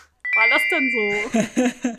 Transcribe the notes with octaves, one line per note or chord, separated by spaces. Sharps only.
B6
D7
C7
F7